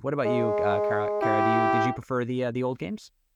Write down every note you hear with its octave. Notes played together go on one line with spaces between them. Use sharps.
G#3
E4 G4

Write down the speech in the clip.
What about you, uh, Cara? Cara, do you did you prefer the uh, the old games?